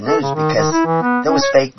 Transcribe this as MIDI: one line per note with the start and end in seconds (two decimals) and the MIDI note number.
0.08 0.17 69
0.22 0.33 49
0.35 0.51 51
0.58 0.68 51
0.72 0.83 64
0.86 1.02 52
1.02 1.19 59
1.28 1.40 61
1.42 1.51 73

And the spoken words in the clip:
news? Because there was fake